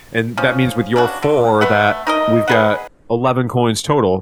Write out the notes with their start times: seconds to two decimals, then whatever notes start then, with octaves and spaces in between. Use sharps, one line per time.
0.37 F3 C#4
0.96 C#3 D4 F#4
1.22 D3
1.61 A3 B4 F#5
2.07 D#4 A#4 D#5
2.48 G#4 B4 F#5